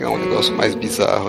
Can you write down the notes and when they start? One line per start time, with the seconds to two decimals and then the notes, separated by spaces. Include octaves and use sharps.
0.13 F#3 C4
0.31 B3
0.49 A3
0.65 A#3
0.84 B3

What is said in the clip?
pegar um negócio mais bizarro